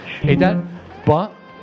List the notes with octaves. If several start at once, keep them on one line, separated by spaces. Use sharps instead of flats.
D3
F3
C#4
F3